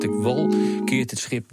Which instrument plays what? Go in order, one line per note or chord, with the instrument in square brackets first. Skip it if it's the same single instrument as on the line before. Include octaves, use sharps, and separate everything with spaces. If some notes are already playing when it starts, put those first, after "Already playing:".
Already playing: [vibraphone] A#3 D#4 G#4
G#3
F#4
G#3
D#4
G#3
A#3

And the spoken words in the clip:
De wal keert het schip.